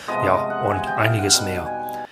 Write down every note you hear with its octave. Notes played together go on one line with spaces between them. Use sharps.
C3 F3 G#3 B3 D#5
F#5
G#5
G5
E5
F5
F#5
B2 G3 B3 D#4 G5
G#5